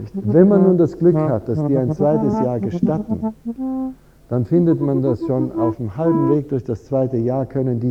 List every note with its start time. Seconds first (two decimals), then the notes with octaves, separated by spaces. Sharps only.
0.14 G3
0.26 G#3
0.38 F#3
0.51 F3
1.11 D#3
1.53 D#3
1.62 D3
1.73 D#3
1.86 D#3
1.98 G3
2.10 A3
2.23 G#3
2.34 A3
2.60 G3
2.71 F3
2.84 G3
2.96 G#3
3.08 A3
3.21 A3
3.45 A#3
3.57 C4
4.55 C4
4.68 E4
4.79 E4
4.93 F4
5.05 E4
5.20 E4
5.38 D#4
5.54 E4
6.02 E4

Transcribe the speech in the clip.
Nicht? Wenn man nun das Glück hat, dass die ein zweites Jahr gestatten, dann findet man das schon auf dem halben Weg durch das zweite Jahr, können die